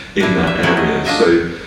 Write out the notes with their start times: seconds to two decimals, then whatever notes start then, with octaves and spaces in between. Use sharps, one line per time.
0.20 D4 E4
0.47 E5
0.63 F#3 A3 B3 C#4 E4 G#4
0.77 D#5
1.05 D4 F4 D#5 E5